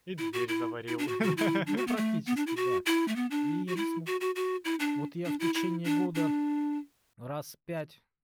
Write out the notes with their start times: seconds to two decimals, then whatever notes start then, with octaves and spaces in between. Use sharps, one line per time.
0.18 E4
0.33 F#4
0.48 E4
0.88 E4
0.98 D4
1.08 F#4
1.23 F#4
1.37 E4
1.67 D4
1.77 F#4
1.87 B3
1.97 A3
2.26 B3
2.37 D4
2.47 E4
2.57 F#4
2.86 E4
3.08 A3
3.16 B3
3.31 D4
3.67 F#4
3.76 E4
4.06 F#4
4.21 F#4
4.36 F#4
4.65 E4
4.80 D4
5.25 D4
5.40 E4
5.55 E4
5.84 D4
6.15 D4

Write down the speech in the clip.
И дверь заварил. Ну, практически, да. И я не смог. Вот я в течение года раз пять